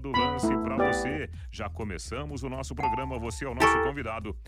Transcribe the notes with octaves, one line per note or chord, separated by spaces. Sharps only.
B3 B5
A3 E4
B3 G4 D5
F#5 A5
E4 G4 A4 A#4 G#5 C#6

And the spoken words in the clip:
do lance para você. Já começamos o nosso programa, você é o nosso convidado.